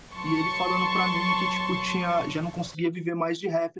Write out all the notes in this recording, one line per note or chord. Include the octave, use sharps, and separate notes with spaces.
F#3 A5 C6 C#6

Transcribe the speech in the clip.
e ele falando para mim que tipo tinha já não conseguia viver mais de rap